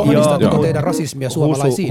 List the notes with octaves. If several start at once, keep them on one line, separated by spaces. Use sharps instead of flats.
C3 A3 C#4 C5
F3
D3 G3 G#3 A#3 C#4 D4
B1 G2 C#3 F#3 F#4 D5
B3 C#4 D#4 A#4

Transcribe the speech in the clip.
kohdistatteko Joo, teidän rasismia suomalaisiin?